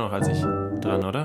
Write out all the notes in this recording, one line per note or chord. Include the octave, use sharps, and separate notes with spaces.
C5
F#1 F#2 D#3 F#5 A6
A1 G2 G4 E6
A#1
A3 C4 E4 G4 B4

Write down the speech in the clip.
noch als ich dran, oder?